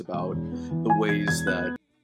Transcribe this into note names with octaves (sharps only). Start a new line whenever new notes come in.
E1
E2
B3
E3
E3 G#5
E1 G#6
E2 G#6
B3 F#6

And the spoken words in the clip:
about the ways that